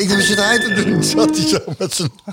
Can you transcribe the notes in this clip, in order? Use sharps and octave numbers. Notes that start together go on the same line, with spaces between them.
A6
G#1
D#4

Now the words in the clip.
Ik denk, wat zit hij te doen? Zat hij zo met zijn,